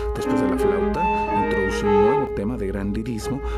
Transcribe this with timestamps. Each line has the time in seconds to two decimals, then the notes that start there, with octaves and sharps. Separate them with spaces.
0.24 C4 D4
0.55 G4 G#4
0.96 A5
1.38 A#4
1.82 G#4 A4